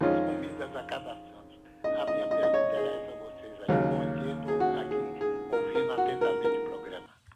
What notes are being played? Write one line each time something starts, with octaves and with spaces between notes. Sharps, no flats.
F2 D#3 G#3 C#4 F4
D#5
D#5
D#5
D#5
C#5
G#4
D#2 C#3 F#3
G#4
F#4
G#4
G#4
A#4
A#4
F#4
A#4
A#4